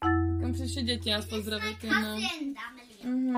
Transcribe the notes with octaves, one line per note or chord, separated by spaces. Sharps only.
F2 E4 F#5 E6 A6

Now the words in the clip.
Kam přišli děti, já pozdravit jenom. Mm-hmm.